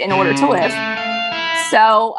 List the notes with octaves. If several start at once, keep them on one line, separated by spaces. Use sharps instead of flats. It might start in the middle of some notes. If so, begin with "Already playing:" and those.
C#3
A3
F5
E4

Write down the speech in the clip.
in order to live. So